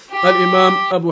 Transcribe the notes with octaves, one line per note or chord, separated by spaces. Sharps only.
G4